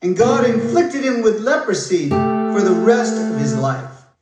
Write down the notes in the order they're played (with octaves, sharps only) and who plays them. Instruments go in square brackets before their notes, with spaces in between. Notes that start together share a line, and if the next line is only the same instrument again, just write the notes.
[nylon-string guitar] A2 C#3 A#3
[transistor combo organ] A3 [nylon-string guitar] G4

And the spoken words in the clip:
And God inflicted him with leprosy for the rest of his life.